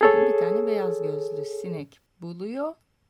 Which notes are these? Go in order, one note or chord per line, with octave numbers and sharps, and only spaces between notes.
G#4 A4 C#5